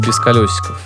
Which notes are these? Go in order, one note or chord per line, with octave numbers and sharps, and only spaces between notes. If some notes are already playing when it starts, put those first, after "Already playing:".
Already playing: E6
C#6
D#6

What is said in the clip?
без колесиков.